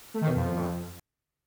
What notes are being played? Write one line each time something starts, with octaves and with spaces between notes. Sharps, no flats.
A3
D#3
B2
F2